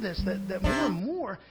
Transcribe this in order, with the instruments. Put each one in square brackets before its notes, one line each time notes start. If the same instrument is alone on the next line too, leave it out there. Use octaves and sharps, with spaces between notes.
[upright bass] G3
[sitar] C3 D4 [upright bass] C4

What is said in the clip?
this, that, that more and more